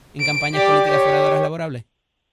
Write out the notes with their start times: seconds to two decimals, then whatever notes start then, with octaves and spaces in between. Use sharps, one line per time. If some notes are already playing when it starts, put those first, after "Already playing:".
0.20 D7
0.54 G4 D5
0.85 G4 C#5